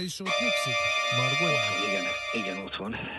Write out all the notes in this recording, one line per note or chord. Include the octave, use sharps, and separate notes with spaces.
D5 D#5 F5 D6 D#6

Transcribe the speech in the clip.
is ott nyugszik? Margonya? Ott van, igen, igen, ott van.